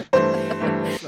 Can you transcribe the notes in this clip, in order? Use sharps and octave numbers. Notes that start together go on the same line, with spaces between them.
G2 E3 A3 C5
G2 E3 A3